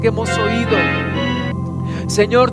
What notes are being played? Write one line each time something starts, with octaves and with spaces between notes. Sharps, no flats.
F#4 C5 F5
C#4 D#4 F4 G#4 A4 D#5
B3 C#5 B5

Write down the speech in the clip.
que hemos oído. Señor,